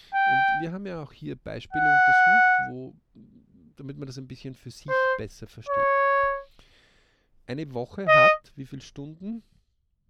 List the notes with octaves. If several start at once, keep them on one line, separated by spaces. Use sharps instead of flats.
G5
F#5
C5
C#5
D#5